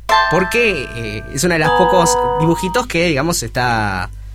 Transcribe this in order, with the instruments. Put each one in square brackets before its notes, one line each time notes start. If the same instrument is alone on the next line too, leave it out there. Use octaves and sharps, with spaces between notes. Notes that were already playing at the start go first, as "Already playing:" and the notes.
[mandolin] E5 A5 [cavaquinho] C6 [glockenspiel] D6 G6
[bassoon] B3 [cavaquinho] G#5 [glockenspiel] A#5 D#6 F#7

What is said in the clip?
porque eh, es uno de los pocos dibujitos que, digamos, está